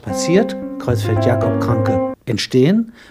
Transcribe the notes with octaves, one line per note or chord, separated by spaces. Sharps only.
G3 C4
G3
C#4
G#2
F4
G#2 C4 E4
G#2 A#3 C#4
G#2 C4
C4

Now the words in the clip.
passiert, Kreuzfeld-Jakob-Kranke entstehen